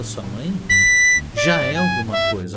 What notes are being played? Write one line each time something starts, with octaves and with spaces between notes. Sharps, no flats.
B6
D5
G#5
E5